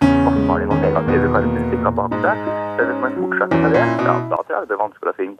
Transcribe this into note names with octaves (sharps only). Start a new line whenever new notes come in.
E2 C#3 C#4
G#3
D#3 C#4
B3
A#3
E2 B2 B3
A#3
A#2
G#2 G#3 D#4
D#4
C#4
F#3
E2 E3 C#4
A#2
E4
B2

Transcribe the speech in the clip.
svartmaling og negative karakteristikker bak seg. Så hvis man fortsetter med det, ja, da tror jeg det blir vanskelig å finne